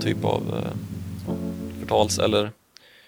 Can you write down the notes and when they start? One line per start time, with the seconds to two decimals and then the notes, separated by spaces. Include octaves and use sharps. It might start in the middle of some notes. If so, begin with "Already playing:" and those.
Already playing: A2 E3 G#3 C4
0.12 G2
0.35 G#2
0.58 G2
0.93 F#2
1.28 F2 F3 A3 C#4
1.63 F2
1.98 F#2